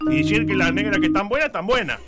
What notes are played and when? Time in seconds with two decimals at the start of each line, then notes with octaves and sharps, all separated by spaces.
0.01 D#4
0.07 F#2 D#3 D4
0.28 D#4
0.50 C4
0.72 D4
0.94 D#4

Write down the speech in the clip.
Y decir que las negras que están buenas, están buenas.